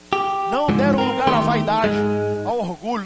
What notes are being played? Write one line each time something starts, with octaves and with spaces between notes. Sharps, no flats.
G4
G#2 D3 F3
C4 A#4
E2 D#3 A3 G4 C6
G#2 G#3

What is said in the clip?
Não deram lugar à vaidade, ao orgulho.